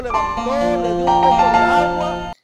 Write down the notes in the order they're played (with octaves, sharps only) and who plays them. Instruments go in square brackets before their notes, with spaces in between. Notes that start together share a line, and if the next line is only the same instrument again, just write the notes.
[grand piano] D6
[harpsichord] D4 [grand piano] A5 C6
[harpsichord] A#3
F3
F3
[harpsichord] D4 [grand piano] G5 A#5
[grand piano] G5 A#5
[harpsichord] A#3
[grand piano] F5 A5
[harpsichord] F3 [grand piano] F5 A5
[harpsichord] F3
D#4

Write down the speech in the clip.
levantó, le dio un poco de agua,